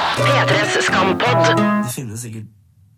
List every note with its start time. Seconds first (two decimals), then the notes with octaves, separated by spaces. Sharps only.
0.17 B2 C#4 D5
0.49 C#3 D#4
0.63 F#4
0.88 F2 G#2
1.25 B2 E3
1.57 G#3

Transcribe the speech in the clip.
P3s Skampod. Det finnes sikkert